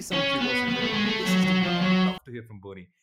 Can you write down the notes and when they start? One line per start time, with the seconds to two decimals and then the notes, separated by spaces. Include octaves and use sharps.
0.13 C#4
0.41 B3
0.69 B3
0.82 A3
0.94 G#3
1.06 A3
1.26 F#3
1.44 F#3
1.63 F3
1.81 F#3